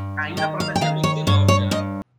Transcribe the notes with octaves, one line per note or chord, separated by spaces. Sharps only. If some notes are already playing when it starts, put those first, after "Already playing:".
Already playing: G2
D#3 G5
F5
G5
D#3 F5
C#5
G2 C#5
C#5
G2 D#5